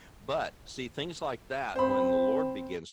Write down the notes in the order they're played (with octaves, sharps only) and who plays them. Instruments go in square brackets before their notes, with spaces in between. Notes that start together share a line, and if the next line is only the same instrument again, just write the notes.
[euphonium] C4 [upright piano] C5 B5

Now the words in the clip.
but see things like that when the Lord begins